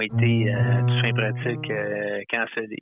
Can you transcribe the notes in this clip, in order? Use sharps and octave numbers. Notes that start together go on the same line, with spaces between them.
A#2
B2
D#3